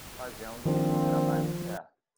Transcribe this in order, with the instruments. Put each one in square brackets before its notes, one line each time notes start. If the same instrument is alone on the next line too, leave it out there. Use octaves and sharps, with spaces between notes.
[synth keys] D#3 [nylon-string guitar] F3 [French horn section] A#3 D4 [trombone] C4